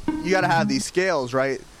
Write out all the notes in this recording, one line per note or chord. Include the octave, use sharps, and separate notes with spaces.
D#4
D#4
C#3
G#3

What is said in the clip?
you got to have these scales, right?